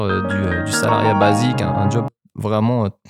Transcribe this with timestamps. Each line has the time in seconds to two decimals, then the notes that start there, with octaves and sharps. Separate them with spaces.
0.09 A#3 D#6 G6
0.24 C#4
0.30 F6 G#6
0.42 D#3
0.51 G6 A#6
0.57 D#3
0.72 A#3 F6 G#6
0.88 D#3 A#5 C#6
1.04 A#3 G5 A#5
1.21 D#3 F5 G#5
1.37 G#3
1.54 C#3
1.68 C#3
1.85 C#3